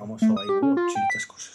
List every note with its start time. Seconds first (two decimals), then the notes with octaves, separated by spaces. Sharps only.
0.22 A3
0.37 D#6
0.49 G4
0.62 C#4
0.77 F4
0.95 G5
1.10 B6